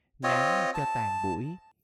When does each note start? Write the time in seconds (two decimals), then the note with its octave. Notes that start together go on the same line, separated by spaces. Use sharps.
0.23 C4 F4 C#5 D#5
0.74 A5